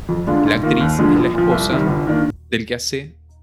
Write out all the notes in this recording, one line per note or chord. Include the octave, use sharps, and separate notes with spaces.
F2
D3 G#3 D4 F4
G#2
D#3 A#3 F4
D#2
D3 F3 G#3 D4
A#1
A#2 F3
C2
C3 D#3 G3
G1
D#3 A#3 D4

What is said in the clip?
la actriz es la esposa del que hace